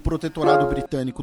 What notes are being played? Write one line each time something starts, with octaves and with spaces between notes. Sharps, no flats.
F4 G#4 C#5 F5